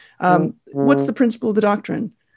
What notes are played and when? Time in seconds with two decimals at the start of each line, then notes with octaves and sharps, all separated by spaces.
0.28 D#3
0.75 C#3